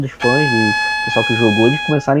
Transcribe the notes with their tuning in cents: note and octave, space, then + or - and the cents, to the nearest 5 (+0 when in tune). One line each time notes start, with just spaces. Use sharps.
G#5 +45
G#5 +5